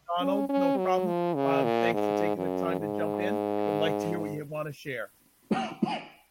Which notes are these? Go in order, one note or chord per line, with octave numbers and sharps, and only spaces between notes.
C#4
C#4
F#3
F3
C#3
A#2
G#2
F#2
G#2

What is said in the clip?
Donald, no problem. Um, thanks for taking the time to jump in. Would like to hear what you want to share.